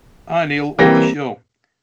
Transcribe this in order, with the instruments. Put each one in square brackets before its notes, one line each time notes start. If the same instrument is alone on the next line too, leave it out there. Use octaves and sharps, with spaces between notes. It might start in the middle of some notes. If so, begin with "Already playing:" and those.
[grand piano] E3 G5 A#6 [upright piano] G3 A#3 C4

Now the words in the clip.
I Neil love the show.